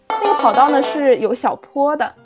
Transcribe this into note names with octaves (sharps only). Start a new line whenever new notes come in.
A4
D4
C#4
C#4
B3
A3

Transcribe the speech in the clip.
那个跑道呢是有小坡的。